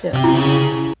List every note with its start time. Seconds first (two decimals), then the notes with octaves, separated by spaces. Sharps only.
0.13 C3
0.24 E4
0.34 C#3